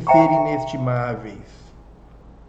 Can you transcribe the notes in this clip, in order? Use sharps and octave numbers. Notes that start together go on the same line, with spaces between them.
C5 E5 G5 A#5 C#6